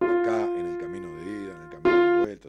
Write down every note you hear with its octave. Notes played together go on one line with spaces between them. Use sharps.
F4
F4